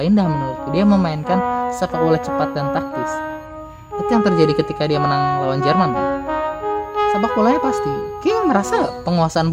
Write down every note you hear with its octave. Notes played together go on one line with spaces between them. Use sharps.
D#4
C#4
B3
B3
C#4
C#4
D#4
G#4
F#4
F#4
C#4
D#4
G#4
G#4
B4
G#4
F#4
B3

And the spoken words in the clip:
indah menurutku. Dia memainkan sepak bola cepat dan taktis. Itu yang terjadi ketika dia menang lawan Jerman kan? Sepak bolanya pasti. Kayak merasa penguasaan